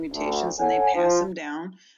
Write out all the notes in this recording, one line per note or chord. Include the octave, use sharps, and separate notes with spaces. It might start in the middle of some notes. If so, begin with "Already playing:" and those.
D2
A4 C#5 F#5 G#5
F3